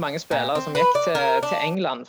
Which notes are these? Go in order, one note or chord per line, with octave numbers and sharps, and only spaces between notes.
A#2
C4
B4
D5
A#4
D4